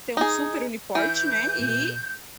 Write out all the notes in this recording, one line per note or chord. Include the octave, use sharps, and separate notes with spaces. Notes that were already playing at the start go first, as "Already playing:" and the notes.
D#4 G#4
E3 G6